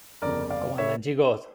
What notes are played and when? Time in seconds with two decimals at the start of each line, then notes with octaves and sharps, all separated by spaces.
0.22 G1 F2 C#3 A#4 D5
0.50 D5 F5
0.78 C#3 C#5 E5